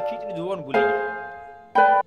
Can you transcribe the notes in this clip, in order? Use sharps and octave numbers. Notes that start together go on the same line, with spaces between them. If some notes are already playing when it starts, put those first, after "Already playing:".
Already playing: A4 D5 F5 A5
G#4 C5 F5 G#5
B4 D5 G5 B5